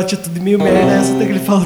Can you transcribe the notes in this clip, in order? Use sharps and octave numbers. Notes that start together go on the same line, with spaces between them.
D#3
E2
F#3
C3